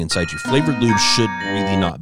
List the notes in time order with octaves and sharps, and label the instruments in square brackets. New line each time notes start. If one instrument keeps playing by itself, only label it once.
[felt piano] F6 [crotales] A#6 D#7
[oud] B3 D#4
[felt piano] A#5 D6 [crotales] G6 G#6 C#7
[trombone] G2 [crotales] A#6 F#7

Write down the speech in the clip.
inside you. Flavored lube should really not